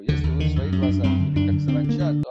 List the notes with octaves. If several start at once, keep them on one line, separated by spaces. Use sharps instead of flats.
D#2 D3
D#2
D3 D#3
F#2
F#2
D4
F#2
F#2 C4
D3
F#2 D4
D3
D3 C4
D3 A#3
D3